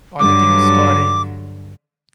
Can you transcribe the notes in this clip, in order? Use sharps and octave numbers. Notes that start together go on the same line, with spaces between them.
G2 D3 F#3 D6